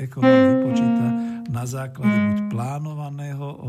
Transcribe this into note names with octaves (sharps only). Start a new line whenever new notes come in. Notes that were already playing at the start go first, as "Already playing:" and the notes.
C4
A#3
G#3